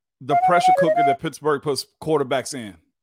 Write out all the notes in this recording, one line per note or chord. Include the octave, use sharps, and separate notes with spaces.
F5
F#5
F5
F#5
C#5
D#5
F5